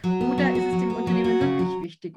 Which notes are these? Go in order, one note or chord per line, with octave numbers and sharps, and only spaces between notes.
F#3
B3
F#3
F#4
F#3
B3
F#3
F#4
C#3
F#3